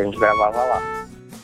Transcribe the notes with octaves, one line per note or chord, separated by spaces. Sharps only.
C#6
A4